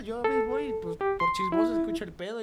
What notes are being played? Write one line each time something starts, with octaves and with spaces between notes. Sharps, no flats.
A4
G4
C6
E4